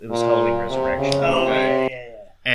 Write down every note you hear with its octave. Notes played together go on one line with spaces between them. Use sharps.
A#2
C3
C#3
C3